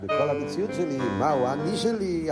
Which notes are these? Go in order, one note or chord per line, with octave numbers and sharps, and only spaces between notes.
D3 D#5
G2
C4
G2
G2
A#3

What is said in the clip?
בכל המציאות שלי, מהו אני שלי,